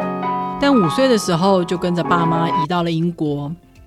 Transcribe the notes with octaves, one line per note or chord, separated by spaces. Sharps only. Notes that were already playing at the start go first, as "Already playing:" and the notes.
Already playing: C#3 F#3 B3 C#5 D#5 F#5 G#5
F#5 B5
D#6
G#5 C#6
C#3 B3 G#5 C#6
F#5 B5
D#5 G#5
B5